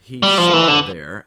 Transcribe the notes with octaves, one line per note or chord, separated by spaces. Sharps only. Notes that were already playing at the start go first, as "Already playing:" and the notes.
G3
F3
E3
D3